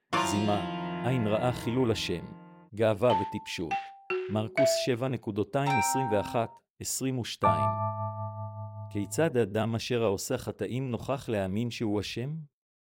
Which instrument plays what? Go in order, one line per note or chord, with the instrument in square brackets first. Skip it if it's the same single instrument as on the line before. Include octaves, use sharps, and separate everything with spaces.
[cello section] F2 D#3 [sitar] F3 F4 [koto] F#3 D5 [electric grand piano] E4 A#5
[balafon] A5
G5
F#4
E5
[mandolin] C4 G5 [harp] A#5
[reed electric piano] G#2 E5 A5 D6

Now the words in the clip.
זימה, עין רעה חילול השם, גאווה וטיפשות. מרקוס 7.21-22 כיצד אדם אשר העושה חטאים נוכח להאמין שהוא אשם?